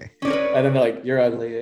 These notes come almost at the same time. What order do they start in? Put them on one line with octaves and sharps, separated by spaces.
C#4 D5 C#5 A#4 B4